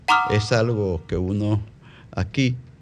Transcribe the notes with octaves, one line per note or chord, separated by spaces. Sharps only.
F#5 A#5 C6 D6 D#6 F6